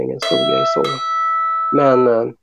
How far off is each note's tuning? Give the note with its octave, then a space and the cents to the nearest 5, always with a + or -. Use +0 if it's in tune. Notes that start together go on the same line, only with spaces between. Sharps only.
E5 +5
E5 -10